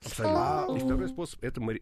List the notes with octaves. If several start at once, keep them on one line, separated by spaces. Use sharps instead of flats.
D#4
F4
F#4
F#4
C4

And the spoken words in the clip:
Абсолютно. А... И второй способ– это мари...